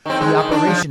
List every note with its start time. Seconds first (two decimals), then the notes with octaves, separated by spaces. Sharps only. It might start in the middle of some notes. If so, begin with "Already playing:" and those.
0.06 D#3 C4
0.21 G#3
0.37 D#3
0.51 D4
0.67 F3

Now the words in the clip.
the operation